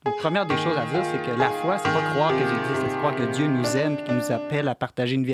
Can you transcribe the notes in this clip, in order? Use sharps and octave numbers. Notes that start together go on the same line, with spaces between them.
G#4
D#3
F4
G#4
D#3
C3
C3
C3
D4
D4